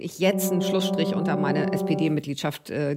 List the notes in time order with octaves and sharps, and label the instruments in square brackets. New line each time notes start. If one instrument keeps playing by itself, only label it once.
[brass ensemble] F#3 G3